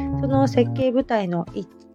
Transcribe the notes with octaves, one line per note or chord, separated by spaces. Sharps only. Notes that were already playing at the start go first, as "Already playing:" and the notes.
Already playing: D#2 C#4
C#3
A#2
A#2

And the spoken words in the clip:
その設計部隊の一